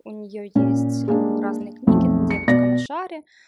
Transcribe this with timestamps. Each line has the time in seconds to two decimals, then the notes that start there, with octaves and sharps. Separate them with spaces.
0.55 A#2 C#4
1.08 G#3 A#3 D4
1.87 B1 F2 A3
2.30 C#7
2.48 B2 D5 A#6